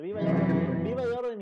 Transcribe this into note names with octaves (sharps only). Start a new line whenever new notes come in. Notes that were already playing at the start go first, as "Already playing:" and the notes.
F#2 C3 E3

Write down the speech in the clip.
viva el qué orden, rey. viva el orden